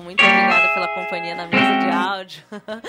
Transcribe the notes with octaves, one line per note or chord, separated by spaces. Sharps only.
G3 A#3 G4 C#5
G#4 E5
G#3 C4 C#4 F#4 E5 G5